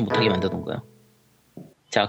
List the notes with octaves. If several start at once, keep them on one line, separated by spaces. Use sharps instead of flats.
B2 G#3 A3 E4